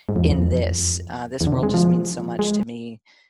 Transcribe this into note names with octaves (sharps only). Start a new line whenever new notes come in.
G#2
F2
E2
F2
E2
D3
C3
G#3
F3
G#3